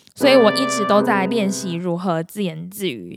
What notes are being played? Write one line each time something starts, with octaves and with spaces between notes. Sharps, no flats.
C3 G#3 B3 D5
C3 G#3 B3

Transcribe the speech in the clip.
所以我一直都在练习如何自言自语。